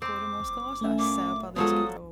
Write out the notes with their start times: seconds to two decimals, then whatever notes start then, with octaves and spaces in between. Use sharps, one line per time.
0.02 C4 D6
0.81 A3 C#4 E5
0.99 A#2 D6
1.56 F3 F#3 G#3 B3 F4 A4 D#6